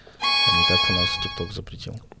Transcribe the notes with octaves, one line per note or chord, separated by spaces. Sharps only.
G#5 C#6